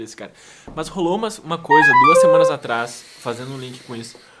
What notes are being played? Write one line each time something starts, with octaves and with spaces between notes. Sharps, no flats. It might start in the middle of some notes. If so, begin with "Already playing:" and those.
A#5
G#5
B5
D6
C5